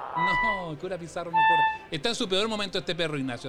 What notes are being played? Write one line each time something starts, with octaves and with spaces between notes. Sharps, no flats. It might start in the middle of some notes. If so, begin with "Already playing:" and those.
B5
A5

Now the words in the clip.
No, Cura Pizarro no corre. Está en su peor momento este perro Ignacio.